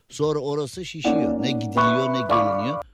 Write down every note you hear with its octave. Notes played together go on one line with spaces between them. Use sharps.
A#3 C#4 D#4 D5 F#5
B4 E5 B5 C#6 F#6
D5 F5 B5 C#6 D6